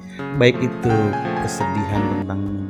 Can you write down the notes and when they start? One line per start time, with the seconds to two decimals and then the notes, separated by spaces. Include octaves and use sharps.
0.19 C#3
0.54 F3 A3
0.83 F#5
0.89 C#3 G5
1.13 G#5
1.25 F3 A3
1.37 G#5
1.61 C#3 A#5
1.78 A5
1.95 F#3 A#3 D4 A#5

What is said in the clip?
Baik itu kesedihan tentang